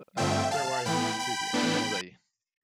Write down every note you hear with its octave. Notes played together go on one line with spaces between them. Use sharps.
G2 D3 A3 C4 F4 E5 G5
F5 A5
A2 E3 B3 G5 B5
G5 B5
A2 E3 B3 D4